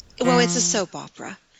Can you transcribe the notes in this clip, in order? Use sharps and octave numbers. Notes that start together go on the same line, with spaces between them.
F3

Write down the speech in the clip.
well, it's a soap opera,